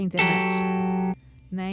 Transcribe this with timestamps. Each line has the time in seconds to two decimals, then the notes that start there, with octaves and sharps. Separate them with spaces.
0.19 F#3 G4 A4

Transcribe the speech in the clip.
internet. Né?